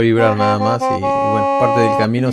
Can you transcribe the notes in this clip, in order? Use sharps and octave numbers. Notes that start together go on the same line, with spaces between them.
C4
C4
C4
C4
C#4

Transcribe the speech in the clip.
vibrar nada más y, y bueno, parte del camino